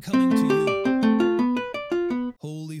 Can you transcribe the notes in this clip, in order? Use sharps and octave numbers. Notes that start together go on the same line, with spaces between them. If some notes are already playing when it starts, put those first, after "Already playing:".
C4
A3
G4
D5
C4
A3
F4
B3
B4
D5
F4
B3